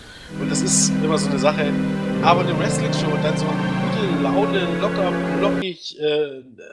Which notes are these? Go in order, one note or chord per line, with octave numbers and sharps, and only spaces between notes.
D#3 G3 C4 B4
C3 D#3 F#3 A3 D4 C5
G5
C#5
C#3 F3 A3 C#4 C#5
B4
G4
G#4